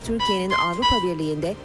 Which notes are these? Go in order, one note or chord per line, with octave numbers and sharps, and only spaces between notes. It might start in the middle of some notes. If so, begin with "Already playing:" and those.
B5
C6
B5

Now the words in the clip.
Türkiye'nin Avrupa Birliği'nde